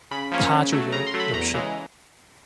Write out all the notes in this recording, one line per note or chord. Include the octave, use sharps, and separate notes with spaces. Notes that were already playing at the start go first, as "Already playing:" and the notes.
C#3 B5
F3 A#3 C#4
C#3
F#3 A3
C#3 A#5
C6
F#3 A3
B5
E2 A#5
C#3 E3 G#3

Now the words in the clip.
他就有永生。